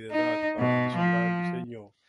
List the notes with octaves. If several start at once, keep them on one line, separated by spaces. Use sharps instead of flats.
D#4
B2
F3